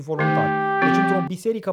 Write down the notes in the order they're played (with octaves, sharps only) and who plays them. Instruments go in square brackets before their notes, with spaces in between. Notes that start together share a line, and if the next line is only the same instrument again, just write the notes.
[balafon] D#3 A3 D#4 [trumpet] G4
[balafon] F3 C4 F4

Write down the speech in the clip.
Voluntari. Deci într-o biserică